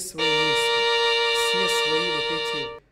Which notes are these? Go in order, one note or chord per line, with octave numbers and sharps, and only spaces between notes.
A#4 D5